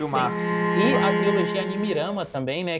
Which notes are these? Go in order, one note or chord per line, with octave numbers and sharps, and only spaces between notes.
F3 G#3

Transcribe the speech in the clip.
Filmaço. E filmaço. a trilogia Animirama também, né?